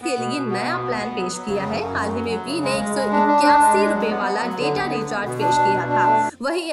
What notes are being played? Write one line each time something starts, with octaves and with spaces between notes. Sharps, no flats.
B3
B2
B2
B3
B2
B3
B3
F#3
F#3
C#3
F#2
F#2
F#2
F#3
F#3
C#3
G#3
G#3
G#3
D4
D4
D4
G#3
G#3
F#3
B3
B3
F#3
D3
B3
D3
B3
B2
D4
B2
B2
D4
A3